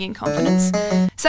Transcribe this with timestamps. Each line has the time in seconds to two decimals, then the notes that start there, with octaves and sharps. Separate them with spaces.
0.26 D3
0.37 E3
0.46 F#3
0.74 G#3
0.91 F#3